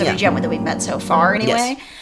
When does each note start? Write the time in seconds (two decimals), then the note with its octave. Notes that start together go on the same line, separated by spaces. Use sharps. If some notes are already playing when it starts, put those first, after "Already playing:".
Already playing: A1 G2 F#3 A#3
0.24 A1 G2 F#3 A#3
1.10 F#3 A#3 C5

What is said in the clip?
Every Yeah. gem that we've met so far, Yes.